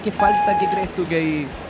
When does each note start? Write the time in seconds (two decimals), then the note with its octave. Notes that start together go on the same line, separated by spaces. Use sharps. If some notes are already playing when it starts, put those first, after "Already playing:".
0.20 G#5